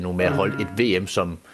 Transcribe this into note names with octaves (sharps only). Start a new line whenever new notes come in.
D#4
D3
C#3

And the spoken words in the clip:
nu med at holde et VM, som